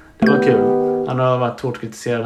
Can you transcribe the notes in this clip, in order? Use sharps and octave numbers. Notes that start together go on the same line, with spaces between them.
D#3 A3 B3 G4 G6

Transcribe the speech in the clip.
Det var kul. Han har varit hårt kritiserad.